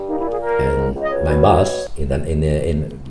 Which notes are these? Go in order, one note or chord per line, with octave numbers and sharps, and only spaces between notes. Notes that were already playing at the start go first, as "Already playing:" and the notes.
Already playing: G2
A#3 D#4
E4
A#2
G#4
A#3 A#4
G#2
C#2
C#2
D#5
B2 C#5
B2
B2
B2